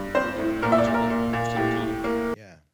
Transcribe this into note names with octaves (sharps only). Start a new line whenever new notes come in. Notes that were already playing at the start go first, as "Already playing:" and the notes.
Already playing: G2
C4 C5
A2
A#2 A#4
E5
D5
A#2
A#4
A#2
A#2
A2 G4
A2
A#3